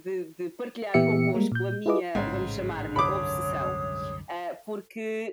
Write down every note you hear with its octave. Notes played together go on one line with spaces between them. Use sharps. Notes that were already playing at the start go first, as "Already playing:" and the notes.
A#2 E3 B3 G4 E5 C#7
G3 G#3 A#3 A#4
A#2 G6
E4 F4 G#4 B4 D#5 D6
A1 G#2 C#3
C2 F#2 D3 C#5 B5 D6 D#6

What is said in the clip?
de, de, partilhar convosco a minha, vamos chamar-lhe, obsessão, uh, porque